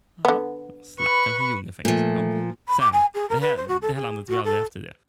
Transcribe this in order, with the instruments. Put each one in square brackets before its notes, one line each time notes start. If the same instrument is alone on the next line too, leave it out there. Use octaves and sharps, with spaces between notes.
[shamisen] D3 B3
[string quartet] B4 B5 C#6
[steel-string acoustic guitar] A#2 F3 [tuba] A3
[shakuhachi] B5
D6
G#5
G#4
A#4
B4
C5
F#4
A4
G#4
F#4
A4